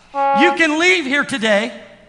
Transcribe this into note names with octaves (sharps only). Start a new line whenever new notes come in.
C#4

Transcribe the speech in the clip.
You can leave here today